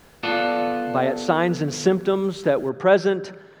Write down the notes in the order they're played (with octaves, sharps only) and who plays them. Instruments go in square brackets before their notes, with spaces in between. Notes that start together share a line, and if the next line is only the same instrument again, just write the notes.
[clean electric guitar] B3 F4 A4 D5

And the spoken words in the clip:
um, by its signs and symptoms that were present